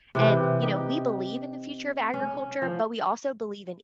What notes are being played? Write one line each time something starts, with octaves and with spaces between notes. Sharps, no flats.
C3 E3 G5
D#4 G4 G5
C#4
F3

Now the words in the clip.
And, you know, we believe in the future of agriculture, but we also believe in